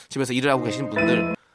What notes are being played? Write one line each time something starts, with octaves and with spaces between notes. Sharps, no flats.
C3 D#4 C5
F3 G#3 A3 E4 B4 A6 D#7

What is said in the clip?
집에서 일을 하고 계시는 분들